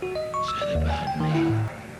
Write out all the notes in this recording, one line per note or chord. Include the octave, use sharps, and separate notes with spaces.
F#4
D#5
C#6
E6
D5
D#2
G#5
G5
D#3
E4
A2